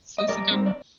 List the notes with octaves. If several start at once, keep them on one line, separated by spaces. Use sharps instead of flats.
D#5
G3 A#4 D5
C4 D#4
D5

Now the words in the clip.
C'est, comme,